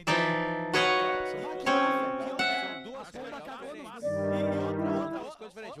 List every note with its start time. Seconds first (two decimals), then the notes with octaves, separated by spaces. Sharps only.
0.07 E3 F3 D#4 D5 E5
0.73 F#4 B4 C#5 D#5 F5 F#5
1.66 C4 C#4 C#5
2.39 E5 F#5
4.03 G2 D#3 G3 D5
4.77 E4